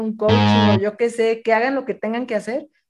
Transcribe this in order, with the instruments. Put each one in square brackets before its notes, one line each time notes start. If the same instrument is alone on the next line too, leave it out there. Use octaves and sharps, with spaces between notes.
[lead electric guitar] G#2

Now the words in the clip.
un coaching o yo qué sé, que hagan lo que tengan que hacer.